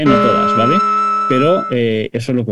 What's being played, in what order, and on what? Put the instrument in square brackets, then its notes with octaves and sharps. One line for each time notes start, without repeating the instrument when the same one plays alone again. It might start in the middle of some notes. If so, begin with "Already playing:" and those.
[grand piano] G#3 D5 [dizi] E6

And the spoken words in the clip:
no todas, ¿vale? Pero eso es lo que